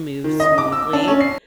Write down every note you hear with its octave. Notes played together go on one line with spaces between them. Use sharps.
D#3
D#5
D6
E6
D4
C#4
C7